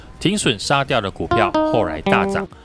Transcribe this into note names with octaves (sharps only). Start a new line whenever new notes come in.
F4
D#4
G3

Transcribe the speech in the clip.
停损杀掉的股票后来大涨，